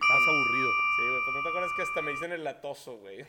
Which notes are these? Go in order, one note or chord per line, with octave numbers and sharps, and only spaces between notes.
D6 D#6 D7